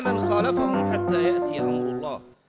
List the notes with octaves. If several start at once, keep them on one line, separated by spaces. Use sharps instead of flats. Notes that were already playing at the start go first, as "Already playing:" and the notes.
G2
F4
F3
C4
G2
F4
F3
F4
D4
B2